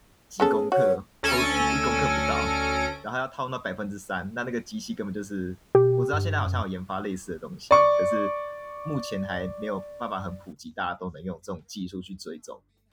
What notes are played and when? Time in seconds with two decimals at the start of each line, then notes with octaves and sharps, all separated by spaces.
0.40 B3 C#4 G#4 A4
0.72 F#4 C#5
1.23 D2 C#4 A4 G#5 A#6 D7
5.75 B2 G4
6.13 G2
6.46 F#2
7.71 D5 C#6